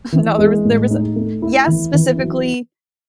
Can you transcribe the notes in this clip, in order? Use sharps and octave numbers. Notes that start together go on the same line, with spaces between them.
E3
G#3
A2
D#4
A3
E4
E3
E3
F#3